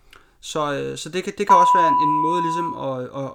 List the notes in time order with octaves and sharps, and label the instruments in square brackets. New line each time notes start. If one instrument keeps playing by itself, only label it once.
[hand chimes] B5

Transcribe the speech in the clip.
så, øh, så det, kan, det kan også være en, en måde ligesom at, at,